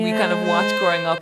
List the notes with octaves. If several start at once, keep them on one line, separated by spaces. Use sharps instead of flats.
C5
C5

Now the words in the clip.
we kind of watch growing up.